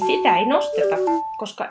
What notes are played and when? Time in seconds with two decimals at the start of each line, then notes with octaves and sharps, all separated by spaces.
0.01 F#4 A5
0.27 A5
0.54 D5
0.73 A4
0.81 G4 D5
0.96 F#4
1.07 E4 A5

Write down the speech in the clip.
sitä ei nosteta, koska